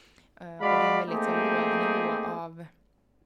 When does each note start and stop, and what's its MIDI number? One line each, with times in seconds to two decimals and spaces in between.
0.61 0.99 56
0.61 0.99 66
0.61 0.99 74
0.61 0.99 77
0.61 0.99 83
1.08 2.36 57
1.08 2.36 58
1.08 2.36 60
1.08 2.36 63
1.08 2.36 67
1.08 2.36 68